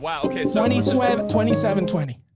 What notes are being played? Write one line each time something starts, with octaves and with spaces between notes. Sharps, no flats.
C4 C5
C4
C#5
G#2
C4 C#5
C#5
G#3
D#5
G#2 D#5
D#3 C#5
G#3
C5